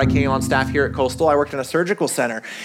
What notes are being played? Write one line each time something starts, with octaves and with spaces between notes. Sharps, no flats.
E2 A2 C3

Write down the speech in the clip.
I came on staff here at Coastal. I worked in a surgical center.